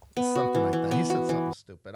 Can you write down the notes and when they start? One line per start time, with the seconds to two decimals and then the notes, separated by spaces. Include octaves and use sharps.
0.17 B3
0.35 F#4
0.55 E3
0.73 E3
0.91 B3
1.10 F#4
1.29 E3